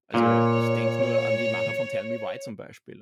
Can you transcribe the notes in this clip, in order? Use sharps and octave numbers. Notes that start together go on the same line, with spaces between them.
A#2 C#5